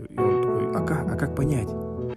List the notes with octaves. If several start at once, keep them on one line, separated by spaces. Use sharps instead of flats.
B2 F#4
A3
E2
E2
B2
A3
B2